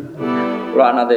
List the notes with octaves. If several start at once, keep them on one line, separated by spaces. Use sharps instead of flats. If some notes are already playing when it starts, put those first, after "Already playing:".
G3 B3 E4 A4 D5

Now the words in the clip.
Kalau anak